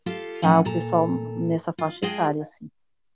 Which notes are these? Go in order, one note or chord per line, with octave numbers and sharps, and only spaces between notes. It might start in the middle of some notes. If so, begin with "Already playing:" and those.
F4 G4 A4 F5
A2 F3 C#4 F#5
A#2 A4 A#5
F4
G#3 F4 G#4 D#5 G5 A5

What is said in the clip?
tá o pessoal nessa faixa etária, assim.